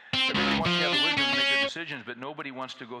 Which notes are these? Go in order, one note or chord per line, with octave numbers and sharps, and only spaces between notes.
C4
C#2
F3
D4
C#4
C#4